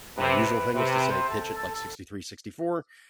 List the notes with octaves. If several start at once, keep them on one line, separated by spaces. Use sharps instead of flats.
C3 B4
C3 B4
B4
C5
A4
A4
A4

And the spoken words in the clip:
My usual thing is to say pitch it like 63, 64,